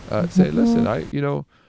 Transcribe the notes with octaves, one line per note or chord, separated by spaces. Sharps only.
F3
F#3
A#3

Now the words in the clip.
Uh, say, listen, I, you know,